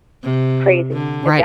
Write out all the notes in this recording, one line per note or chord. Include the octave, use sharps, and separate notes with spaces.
C3
D3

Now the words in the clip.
crazy. Right.